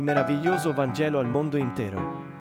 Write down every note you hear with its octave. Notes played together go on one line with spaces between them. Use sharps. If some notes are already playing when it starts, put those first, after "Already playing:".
Already playing: D3
F#5
F#2 E5
F#5
D3 G5
F#2
D3
F#2
C#3 E3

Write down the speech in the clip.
meraviglioso Vangelo al mondo intero.